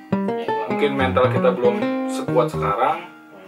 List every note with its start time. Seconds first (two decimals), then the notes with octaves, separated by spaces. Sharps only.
0.12 G3
0.28 A#3
0.48 A4
0.70 G#3
1.00 F#2
1.24 A#2
1.36 F#3
1.65 G#3
1.82 C4
2.28 D#3
2.54 D#2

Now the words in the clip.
Ya, mungkin mental kita belum sekuat sekarang.